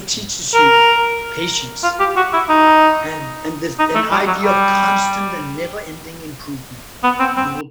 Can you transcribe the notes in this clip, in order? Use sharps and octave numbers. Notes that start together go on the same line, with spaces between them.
A#4
F4
G4
F#4
E4
D#4
D#4
A3
G3
F#3
G3
B3
C4
C4